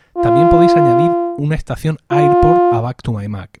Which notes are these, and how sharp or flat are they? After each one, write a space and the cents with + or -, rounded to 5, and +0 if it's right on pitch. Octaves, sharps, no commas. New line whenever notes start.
F4 -20
F4 +15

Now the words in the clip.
también podéis añadir una estación AirPort a Back to My Mac.